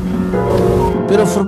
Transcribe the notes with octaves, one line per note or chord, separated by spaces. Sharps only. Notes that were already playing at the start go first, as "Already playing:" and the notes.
Already playing: F#2
F#2
A#2 G#4 B4
F#4 A#4
F#3
F4 G#4
F3
F#1
F3